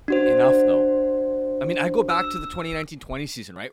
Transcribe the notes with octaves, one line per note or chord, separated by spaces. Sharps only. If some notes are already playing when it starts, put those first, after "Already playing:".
D4 F#4 C5
E6